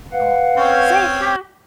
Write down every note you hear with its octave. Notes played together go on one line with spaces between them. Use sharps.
B4 F5 F#5
C4 C#4